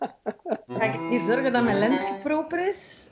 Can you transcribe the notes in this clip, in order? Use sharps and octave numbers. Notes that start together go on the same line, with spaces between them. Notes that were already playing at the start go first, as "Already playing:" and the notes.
B2
C3
E3
B2
C3
D3
E3
F#3
G3